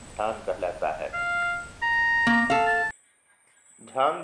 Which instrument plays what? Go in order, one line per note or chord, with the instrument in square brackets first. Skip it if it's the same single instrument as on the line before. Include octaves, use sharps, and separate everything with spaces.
[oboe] F5
A#5
[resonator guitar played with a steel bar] A#3
A4 F5
[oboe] A5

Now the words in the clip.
ध्यान कहलाता है। ध्यान